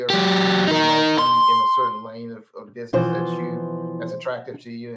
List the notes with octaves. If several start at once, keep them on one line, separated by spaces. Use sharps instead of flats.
F#3 G4
D#4 A#4
C6
B2 E3 F3 C5